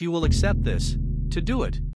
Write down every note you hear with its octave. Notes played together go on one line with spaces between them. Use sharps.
E1 D2